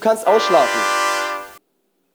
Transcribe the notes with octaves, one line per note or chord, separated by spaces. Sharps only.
D4 F4 G4 B4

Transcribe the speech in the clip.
kannst ausschlafen.